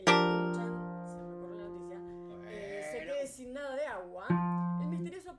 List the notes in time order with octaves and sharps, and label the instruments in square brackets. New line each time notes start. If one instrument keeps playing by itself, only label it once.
[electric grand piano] F3 [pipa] D4 G4 A#4
[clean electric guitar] F3